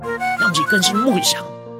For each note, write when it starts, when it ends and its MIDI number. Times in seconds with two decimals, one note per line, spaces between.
0.05 0.19 70
0.19 0.38 78
0.38 0.49 89
0.56 0.64 85
0.67 0.81 90
0.82 0.93 78
0.94 1.03 88
1.09 1.24 79